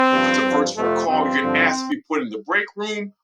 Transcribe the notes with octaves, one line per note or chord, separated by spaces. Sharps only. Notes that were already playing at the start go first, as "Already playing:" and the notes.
Already playing: C4
G2 F3
G2 F3
F2 C3 F3 A3
G2 F3 C4
G2 D3 F3